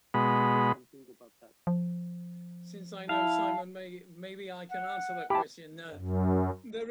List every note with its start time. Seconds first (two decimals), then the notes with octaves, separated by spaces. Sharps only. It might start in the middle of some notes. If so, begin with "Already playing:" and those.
0.14 B2 G#3 B5
1.67 F3
3.09 E4 F5 A5
4.71 F#5
5.30 E4 G4 G#5 A5 B5
5.94 F#2